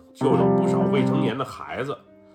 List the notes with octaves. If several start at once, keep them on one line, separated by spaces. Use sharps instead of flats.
C3
F3
G3
G3
C3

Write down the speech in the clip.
就有不少未成年的孩子。